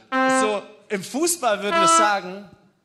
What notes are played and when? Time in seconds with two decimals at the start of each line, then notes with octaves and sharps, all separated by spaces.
0.12 C4
1.71 E4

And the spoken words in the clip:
so, im Fußball würden wir sagen,